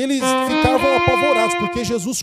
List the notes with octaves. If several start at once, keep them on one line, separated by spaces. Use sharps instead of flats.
C4
D#4
F4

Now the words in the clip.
eles ficavam apavorados, porque Jesus